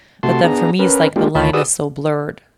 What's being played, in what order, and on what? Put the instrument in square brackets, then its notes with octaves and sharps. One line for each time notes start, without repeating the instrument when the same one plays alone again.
[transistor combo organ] C3 A3 F#4 A5 C6
B3 D4 G#4 A#5
C#4 A#4 B4
G#3 A#3 D4 F4 G4
D2 F4 C#5 A5 B5
F#4 G#4 B4 D5 D#6 E6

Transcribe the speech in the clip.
But then for me, it's like the line is so blurred,